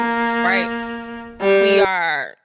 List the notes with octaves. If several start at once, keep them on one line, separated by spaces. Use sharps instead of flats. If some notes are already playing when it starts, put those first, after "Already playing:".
Already playing: A#3
G3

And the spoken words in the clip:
mm-hmm. right? We are